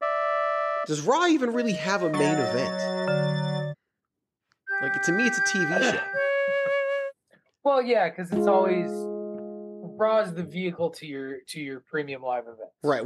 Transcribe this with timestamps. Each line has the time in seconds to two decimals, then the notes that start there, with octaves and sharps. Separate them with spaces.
0.02 D5 E5
1.53 D#5
2.14 F#3 A6
3.08 D3 D5
4.68 G4 G6
6.14 C#5
8.32 G#3 F4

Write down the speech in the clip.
Does Raw even really have a main event? Like to me, it's a TV uh, show. Well, yeah, because it's always Raw is the vehicle to your to your premium live event, right?